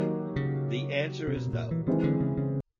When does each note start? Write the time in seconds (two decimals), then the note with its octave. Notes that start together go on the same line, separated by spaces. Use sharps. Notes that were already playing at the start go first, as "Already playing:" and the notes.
Already playing: D#3 F#3 A#3 D#4 G4
0.36 C#3
1.28 C3
1.36 B2
1.53 A#2
1.71 E3
1.87 D#3 E3 G#3 C4
2.04 D3
2.21 C#3
2.37 C#3